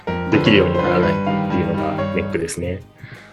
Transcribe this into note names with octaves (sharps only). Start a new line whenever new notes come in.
F2 A#4
D3 F3 B4
C#5
F2 C5
C5
D3 F3 B4
G2 B4
D#3 G3 F5
G2
D#3 G3
G2 C#5